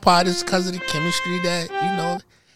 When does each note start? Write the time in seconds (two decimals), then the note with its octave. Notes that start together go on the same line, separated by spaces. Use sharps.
0.12 F4
0.80 C5 C6
1.71 G4 G5